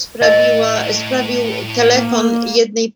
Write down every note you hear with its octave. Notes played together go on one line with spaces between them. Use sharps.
A2 A3 A#4 D#5
A#3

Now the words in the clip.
sprawiła, sprawił telefon jednej